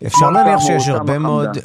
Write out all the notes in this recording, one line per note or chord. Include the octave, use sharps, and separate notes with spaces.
B5
E6
G5